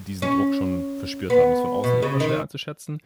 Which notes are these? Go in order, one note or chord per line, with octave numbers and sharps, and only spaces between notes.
C#4
B3
B2
C#3
D#3